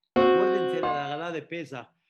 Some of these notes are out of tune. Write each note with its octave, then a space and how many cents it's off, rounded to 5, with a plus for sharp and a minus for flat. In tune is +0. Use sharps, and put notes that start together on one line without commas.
C4 +0 F#4 -10
F#5 -45 C6 +15